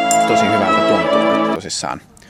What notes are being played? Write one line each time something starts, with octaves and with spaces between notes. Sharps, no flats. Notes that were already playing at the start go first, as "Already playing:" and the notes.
Already playing: E3 A3 C#4 E4 F5
E5
D5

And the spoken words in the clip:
Tosi hyvältä tuntuu, että tosissaan